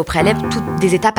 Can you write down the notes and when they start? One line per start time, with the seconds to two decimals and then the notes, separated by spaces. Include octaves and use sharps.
0.20 D#2
0.43 D#2
0.67 D#2